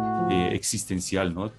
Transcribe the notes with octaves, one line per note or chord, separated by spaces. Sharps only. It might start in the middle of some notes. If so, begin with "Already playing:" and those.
Already playing: A2 F#4
F3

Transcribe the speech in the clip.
eh, existencial, ¿no?